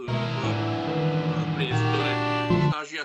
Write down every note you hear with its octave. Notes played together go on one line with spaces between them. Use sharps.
B2 G#3 E4 A#4
A2 D3 E3
D#3 B4
A#2 D#3 F#4 G4
D4
D3 F3 A3